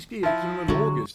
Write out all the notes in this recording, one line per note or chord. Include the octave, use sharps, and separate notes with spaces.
F3 E4
D3 F#3 G#3 F#4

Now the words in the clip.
skrivet kronologiskt,